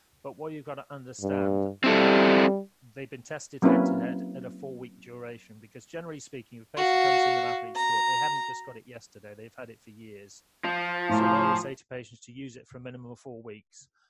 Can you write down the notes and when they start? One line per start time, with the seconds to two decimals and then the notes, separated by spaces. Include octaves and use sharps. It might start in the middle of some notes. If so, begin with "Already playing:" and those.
1.21 G2
1.84 G3 C4 E4 A4
3.62 F#3 A#3 C4 C#4 E4 B4
6.77 F#4 F5
7.76 A#5
10.65 F3
11.09 A2 A#3 C#4 C5